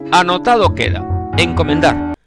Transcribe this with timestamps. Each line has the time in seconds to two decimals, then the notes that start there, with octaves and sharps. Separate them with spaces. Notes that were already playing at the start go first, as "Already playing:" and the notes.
Already playing: C#3 E4
0.29 D4
0.64 F#2 A2
0.87 F#2
0.99 F#4
1.10 F#2
1.33 E2 G2
1.56 F#2
1.69 D4